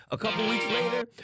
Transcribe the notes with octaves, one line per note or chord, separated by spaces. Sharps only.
F3 F4 A#4 D5 G5
G3
F3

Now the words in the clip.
A couple weeks later,